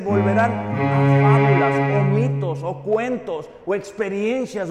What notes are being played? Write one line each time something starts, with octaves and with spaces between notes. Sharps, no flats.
G#2
C#3